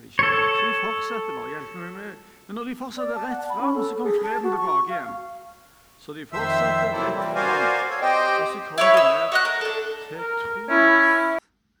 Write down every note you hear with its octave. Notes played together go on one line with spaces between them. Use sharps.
A4 C#5
D5
A5
F#5
B5
C#4
A4
G#4
A5
F#4
C#6
F5
F2 D#3 C5 E5 E6
C3 F#3 A#3 C4 E4 A4
A#2 E3 G3 C4
F#4 A#4 C5 D5 F5 G#5
A4 C#5 F5
C4 G4 C5 D#5 G5
E4 B4 C#5
D#5 E6
F#4 D#5 F#6
A#4
D4 A4
A#4
C#4 E4